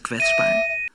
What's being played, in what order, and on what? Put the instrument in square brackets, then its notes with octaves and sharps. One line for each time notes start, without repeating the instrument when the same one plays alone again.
[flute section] E5 [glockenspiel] A#6 D#7